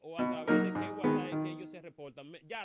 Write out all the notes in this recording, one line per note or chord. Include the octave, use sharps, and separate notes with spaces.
B2
F#3 A#3 D#4 A#4
G#2
D#3 G#3 B3
D#3